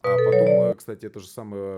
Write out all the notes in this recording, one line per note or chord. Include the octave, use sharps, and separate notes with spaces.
B2 B4
A4
F#3 C#5
D5